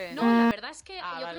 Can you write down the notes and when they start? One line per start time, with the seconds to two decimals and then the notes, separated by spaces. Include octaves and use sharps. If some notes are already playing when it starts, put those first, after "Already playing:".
0.20 A#3